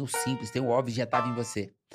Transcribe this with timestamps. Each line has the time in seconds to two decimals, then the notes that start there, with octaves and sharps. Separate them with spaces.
0.14 A#4 F#5
1.13 D5 E5 A5 C6 D6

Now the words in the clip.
o simples, tem o óbvio já estava em você.